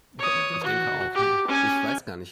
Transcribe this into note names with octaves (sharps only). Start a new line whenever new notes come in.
C#5 D#6
F#4
G4
C#4 G#5